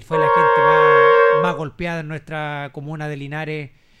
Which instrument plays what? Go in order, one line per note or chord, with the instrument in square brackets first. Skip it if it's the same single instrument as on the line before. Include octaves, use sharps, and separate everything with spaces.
[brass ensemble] A#4 C5 C#5